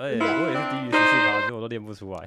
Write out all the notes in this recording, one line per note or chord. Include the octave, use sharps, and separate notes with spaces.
E4 F4 B4
C4 D4
D#4 C5 D5